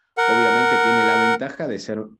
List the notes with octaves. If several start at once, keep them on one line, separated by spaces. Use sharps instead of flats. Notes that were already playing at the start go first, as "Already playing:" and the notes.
A#4 F#5